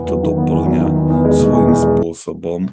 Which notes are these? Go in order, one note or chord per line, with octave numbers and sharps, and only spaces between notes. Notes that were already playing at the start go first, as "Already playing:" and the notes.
Already playing: E2 B3
F#3
D#3
B3
E2
F#3
D#3
E2
E2
G#3
B2
E2
E2
G#3